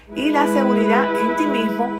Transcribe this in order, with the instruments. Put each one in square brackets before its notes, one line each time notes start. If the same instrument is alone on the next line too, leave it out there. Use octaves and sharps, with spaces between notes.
[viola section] G#3 E4 B4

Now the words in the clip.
y la seguridad en ti mismo.